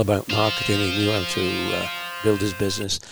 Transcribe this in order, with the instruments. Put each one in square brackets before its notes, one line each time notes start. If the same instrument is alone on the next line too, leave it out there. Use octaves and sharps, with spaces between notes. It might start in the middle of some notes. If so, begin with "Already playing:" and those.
[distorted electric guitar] C5 F5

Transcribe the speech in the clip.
about marketing. He knew how to uh, build his business,